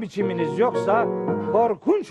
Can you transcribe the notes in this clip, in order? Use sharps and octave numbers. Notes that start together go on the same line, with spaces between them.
A#2 A#4
A#4
F#3
A#2 A#4 C#5
G#4 B4
F#3
G#2 A#4
A#4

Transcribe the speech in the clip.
biçiminiz yoksa korkunç